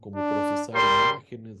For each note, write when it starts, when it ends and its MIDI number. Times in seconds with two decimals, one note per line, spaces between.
0.16 0.63 62
0.75 1.09 55
0.75 1.14 70
0.75 1.09 84